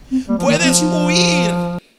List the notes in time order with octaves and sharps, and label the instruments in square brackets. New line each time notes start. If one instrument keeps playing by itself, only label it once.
[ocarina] C4
[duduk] G3 [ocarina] A#3
[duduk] F3
[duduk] D#3 [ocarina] A#3
[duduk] F3 [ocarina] C4
[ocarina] D#4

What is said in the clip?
Puedes huir,